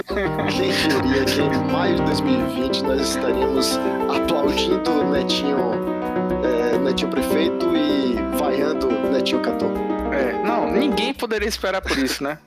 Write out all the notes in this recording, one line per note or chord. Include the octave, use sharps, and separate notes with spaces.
G3
D#3
G2
C4
G3
D#3
G2
C4
G3
D#3
G2
C4
G3
D#3
G2
C4
E4
C4
G3
A4
E4
C4
G3
A4
E4
C4
G3
A4
E4
C4
G3
A4
D#4
B3
F#3
F#3
D#4
B3
F#3
F#3
D#4
B3
F#3
F#3
D#4
B3
F#3
F#3
E4
C4
G3
G3
E4
C4
G3
G3
E4
C4
G3
G3
E4
C4
G3
G3
D#4
A#3
G3
G#4
D#4
A#3
G3
G#4
D#4
A#3
G3
G#4